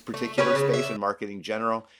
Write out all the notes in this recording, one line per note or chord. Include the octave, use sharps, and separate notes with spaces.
A3
C#4 G4 B4 C#5
C#3
E5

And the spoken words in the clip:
particular space in marketing general.